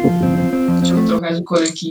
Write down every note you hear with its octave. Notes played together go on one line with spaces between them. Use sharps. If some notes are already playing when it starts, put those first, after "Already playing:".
Already playing: F4
F3
C4
C4
C4
F3
C4
A3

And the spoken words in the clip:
Deixa eu trocar de cor aqui.